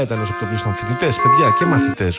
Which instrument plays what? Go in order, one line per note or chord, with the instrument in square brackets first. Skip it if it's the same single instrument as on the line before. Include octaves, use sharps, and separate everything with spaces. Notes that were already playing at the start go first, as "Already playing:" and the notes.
[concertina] F4 [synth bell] D#6 G6 D7
[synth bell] G#4 [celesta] C#6 C7
[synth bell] C#4 G#4 [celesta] F#6